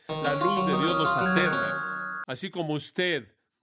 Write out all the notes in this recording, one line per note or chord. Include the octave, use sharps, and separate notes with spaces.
D#3
C#4
F4 C#6
F#3
D#3 D#6
F6
C#4
D#6
F4 F6
F#3 F#6
F6 G#6
D#3
F#6
C#4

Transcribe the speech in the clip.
La luz de Dios los aterra, así como usted